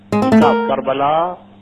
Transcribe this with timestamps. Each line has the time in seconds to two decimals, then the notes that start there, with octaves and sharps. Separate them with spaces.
0.12 G#3
0.22 C4
0.32 A3
0.42 A#4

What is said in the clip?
الكاف كربلاء